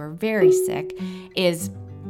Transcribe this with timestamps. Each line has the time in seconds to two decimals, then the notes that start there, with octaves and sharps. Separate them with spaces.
0.42 F#4